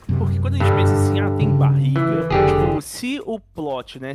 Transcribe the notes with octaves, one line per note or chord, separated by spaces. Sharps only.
F#2 C3
G2 D3
C#3 C#4
E3
F1 D3 G4 G#4